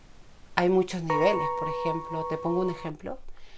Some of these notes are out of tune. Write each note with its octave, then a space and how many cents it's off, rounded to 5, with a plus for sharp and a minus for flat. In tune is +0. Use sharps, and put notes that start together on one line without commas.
B4 -10 A#5 +0 C#6 +0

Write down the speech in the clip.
Hay muchos niveles, por ejemplo, te pongo un ejemplo